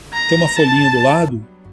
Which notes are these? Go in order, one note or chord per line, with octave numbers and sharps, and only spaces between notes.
A#5
A5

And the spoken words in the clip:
Ter uma folhinha do lado